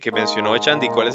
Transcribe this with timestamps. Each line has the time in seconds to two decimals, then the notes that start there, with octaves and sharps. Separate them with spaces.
0.12 G#3 A#3 D#4 A#4
0.41 G#2
0.70 A#2 G#3 D#4 A#4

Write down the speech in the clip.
que mencionó Chandy, ¿cuál es